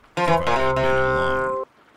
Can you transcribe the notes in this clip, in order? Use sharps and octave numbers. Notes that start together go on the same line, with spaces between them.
F3
E3
A#2
C3
C3